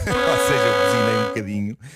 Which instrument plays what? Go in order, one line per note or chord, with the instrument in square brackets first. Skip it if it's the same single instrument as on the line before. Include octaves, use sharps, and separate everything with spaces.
[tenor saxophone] B3 [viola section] C#4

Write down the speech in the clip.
ou seja, eu buzinei um bocadinho